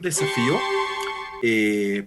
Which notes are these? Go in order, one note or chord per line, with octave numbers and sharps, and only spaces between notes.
G4 A5 C6 C#6